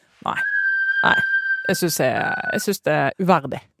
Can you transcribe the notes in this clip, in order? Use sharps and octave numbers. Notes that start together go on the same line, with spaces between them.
G6
G#6
G6
F#6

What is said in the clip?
Nei. Nei. Jeg syns jeg, jeg synes det er uverdig.